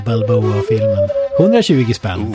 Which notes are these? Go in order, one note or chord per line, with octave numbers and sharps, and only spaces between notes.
A#4
C5
B4
F#4
G4
A4
C#5
D5
D5
C#5
C#5